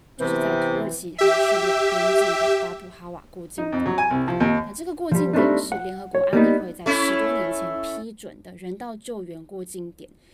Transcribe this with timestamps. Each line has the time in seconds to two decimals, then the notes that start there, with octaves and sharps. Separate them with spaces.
0.19 C3 E3 B3 C4
1.18 G4 E5
3.58 D#4
3.72 F2
3.86 F#3
3.98 G#5
4.10 C2
4.28 F3
4.40 D#2
5.12 F3 G3
5.33 G3 A3 C4 D4 D#4
5.72 F#5
6.15 C#5
6.33 G3 A#3 B3 D#4
6.86 A3 C#4 E4